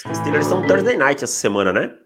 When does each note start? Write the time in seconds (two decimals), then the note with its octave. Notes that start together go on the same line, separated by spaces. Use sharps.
0.05 A2 E3
0.31 D2 D3
0.63 D3 C#4 A#4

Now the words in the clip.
Steelers estão Thursday night essa semana, né?